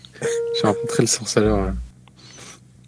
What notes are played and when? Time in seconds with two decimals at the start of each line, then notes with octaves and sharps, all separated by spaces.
0.25 A#4
1.45 A#1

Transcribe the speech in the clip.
J'ai rencontré le sorceleur. ouais.